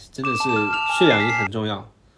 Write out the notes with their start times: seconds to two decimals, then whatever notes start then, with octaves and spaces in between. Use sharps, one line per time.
0.24 D6 E7
0.40 A5
0.49 E7
0.56 F6
0.73 F6 F7
0.86 E7
0.90 G#5
1.06 F6 C7
1.20 G#5 B6
1.30 C7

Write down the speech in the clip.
真的是血氧仪很重要。